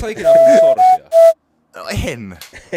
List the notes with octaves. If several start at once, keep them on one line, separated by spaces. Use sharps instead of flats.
E5
F#5
E5